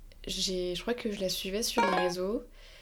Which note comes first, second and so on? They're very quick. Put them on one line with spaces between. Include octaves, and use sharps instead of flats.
A#4 C#5 C5 F#4 G#5